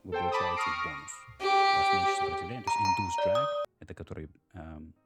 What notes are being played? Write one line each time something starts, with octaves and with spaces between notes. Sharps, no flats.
A4 C5 G5
A5 B5 D6 D#6
C#6 D#6 F6 A#6 C7 D7
G4
A#5
A#5
D5
D#6